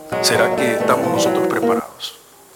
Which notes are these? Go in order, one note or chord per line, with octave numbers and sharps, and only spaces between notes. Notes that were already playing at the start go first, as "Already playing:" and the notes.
Already playing: D#3
F#3 G#3
F#3 G#3
A#3
G3 A3
G#2 E3 G3 A3
F3
G3
F#3
A#3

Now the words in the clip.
¿Será que estamos nosotros preparados?